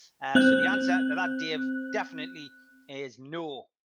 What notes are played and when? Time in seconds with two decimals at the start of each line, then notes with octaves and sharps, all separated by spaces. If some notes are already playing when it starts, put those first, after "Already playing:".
0.35 C4 F#6